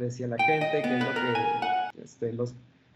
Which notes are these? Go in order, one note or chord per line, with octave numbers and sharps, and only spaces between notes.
G5
D#5
B3
B4
A#4
G#5
F#5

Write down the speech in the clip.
decía la gente, qué es lo que, este, los,